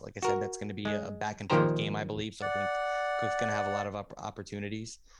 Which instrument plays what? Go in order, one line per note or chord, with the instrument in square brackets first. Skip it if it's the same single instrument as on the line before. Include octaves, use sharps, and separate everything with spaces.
[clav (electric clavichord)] F#4 A#4
G#3
A#2 D#3 F3 G4 C5 A#5
[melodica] D5 F#5